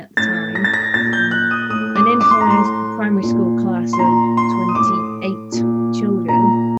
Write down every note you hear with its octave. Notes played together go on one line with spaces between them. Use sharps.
A2 A6
A#6
A6
A#6
A#2 A6
G6
F#6
D#6
A2 D#6
D6
D6
C6
A#5
A2 C6
A#2
C6
A#2 A#5
C6
D#6
A2 D6
A#2
A#2 A#5